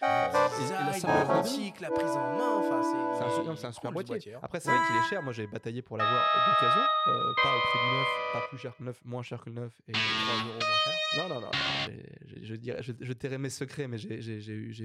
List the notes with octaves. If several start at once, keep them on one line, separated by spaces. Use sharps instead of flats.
C#4 D#5 F#5 G5
D4 B4 C5 D5
A4
G5
F2 A2 D3 D#4 G#5
F3 F#3 A3 C#4
D4 E4 B4
E4 B5
D#5 E5 G#5 D#6 E6
B4 D5 D#5 C6
A2
D#5
C#2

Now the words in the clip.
Le Euh, et la design, simple l'optique, ergonomie. la prise en main, enfin, c'est. un, est- su- non, c'est un super boîtier. hein. Après, c'est Ouais. vrai qu'il est cher. Moi, j'ai bataillé pour l'avoir d'occasion, euh, pas au prix du neuf, pas plus cher que le neuf, moins cher que le neuf. Et, euh, Mais j'ai- 3 euros moins cher. Non, non, non, non, non. j'ai- j'ai- je, dirais, je, je tairai mes secrets, mais j'ai j'ai- j'ai eu, j'ai